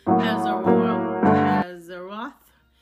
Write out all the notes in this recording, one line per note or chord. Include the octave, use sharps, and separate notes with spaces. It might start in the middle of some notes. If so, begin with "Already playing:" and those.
A2 F#3 A#3 F#4
A2 F#3 A#3 F#4
G2 D3 A3